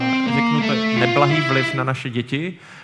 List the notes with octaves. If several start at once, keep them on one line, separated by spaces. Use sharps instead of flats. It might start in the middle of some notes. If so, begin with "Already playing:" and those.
Already playing: C4
A#3
A3
F4
E4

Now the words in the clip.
řeknu to, neblahý vliv na naše děti,